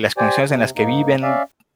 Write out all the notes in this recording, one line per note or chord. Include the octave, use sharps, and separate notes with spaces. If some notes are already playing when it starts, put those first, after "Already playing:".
G4 C5 D5 G5 G#5
C3
G#2 A#3 D#4
C#4 D5 E5 F5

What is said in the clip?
las condiciones en las que viven